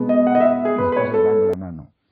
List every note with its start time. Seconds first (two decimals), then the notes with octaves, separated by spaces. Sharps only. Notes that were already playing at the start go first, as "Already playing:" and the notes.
Already playing: B2 G#3 B3
0.09 D#5
0.27 F#5
0.35 D#5
0.40 E5
0.65 G#4
0.78 B4
0.92 B4
0.96 C#5
1.14 A4